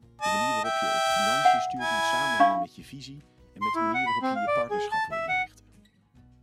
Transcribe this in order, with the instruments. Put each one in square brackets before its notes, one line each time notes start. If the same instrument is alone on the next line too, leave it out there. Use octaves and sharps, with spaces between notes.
[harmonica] D#5 A5
E5 G5
[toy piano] F#5
[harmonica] E4 G#5
[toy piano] D4 F5 C#6
[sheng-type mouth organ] C6
E4
F#5
B5
C4
F5
D5
G#4
A5
E5
F#5